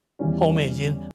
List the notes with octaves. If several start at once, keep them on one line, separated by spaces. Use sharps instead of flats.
E2 C#3 E3 G3 C#4